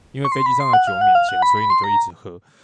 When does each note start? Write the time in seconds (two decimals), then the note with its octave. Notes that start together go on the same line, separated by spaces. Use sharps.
0.25 C#6
0.32 C6
0.46 B5
0.60 C6
0.73 F#5
0.87 F5
1.01 F#5
1.15 F5
1.29 F#5
1.42 B5
1.57 B5
1.70 C6
1.84 A#5